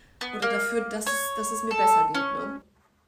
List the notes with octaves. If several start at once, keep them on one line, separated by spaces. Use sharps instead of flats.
B3
A#3
C#5
A4
C#4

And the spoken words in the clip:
Oder dafür, dass es, dass es mir besser geht, ne?